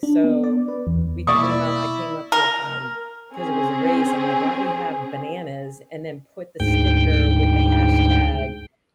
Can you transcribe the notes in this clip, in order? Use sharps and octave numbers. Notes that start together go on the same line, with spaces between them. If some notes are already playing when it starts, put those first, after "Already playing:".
D4
B3
D5
B4
E2
B2 A#3 E4 D5 C#6 D#6
A#4
C4 C#4 G#4
D2 G#2 G5